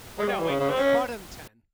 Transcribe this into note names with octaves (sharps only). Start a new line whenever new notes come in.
G#3
G3
E3
C#3
C#3
C4
C#4